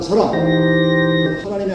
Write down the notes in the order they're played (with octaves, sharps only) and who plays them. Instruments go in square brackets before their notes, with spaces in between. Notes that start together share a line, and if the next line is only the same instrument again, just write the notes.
[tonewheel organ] E3 D#4 G4 C5 A#6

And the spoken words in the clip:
사람, 그래서 하나님의